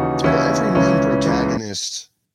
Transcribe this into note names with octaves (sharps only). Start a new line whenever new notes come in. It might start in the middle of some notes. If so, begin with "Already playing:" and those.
Already playing: D#2 C#3 E3 D#4 F#4
D#2 C#3 E3 C#4 E4
C#2 C#3 E3 C#4 E4
C#2 C#3 E3